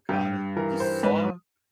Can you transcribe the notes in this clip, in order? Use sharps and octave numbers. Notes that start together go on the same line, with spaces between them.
G2 G4
E3 A#4
C5
G#2 B4